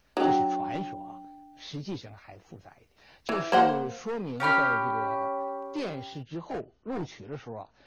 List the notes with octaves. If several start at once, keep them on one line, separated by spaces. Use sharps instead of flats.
F#3 D4 G5
E3
A#3 C5 F#5
C#4 G4 B5 F6